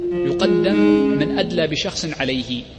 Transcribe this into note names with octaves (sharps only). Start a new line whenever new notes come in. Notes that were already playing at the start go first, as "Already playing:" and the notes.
Already playing: F4
F3
G#3 F4
G#3 D#4
C#4
C#4
A#3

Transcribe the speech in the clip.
يقدم من أدلى بشخص عليه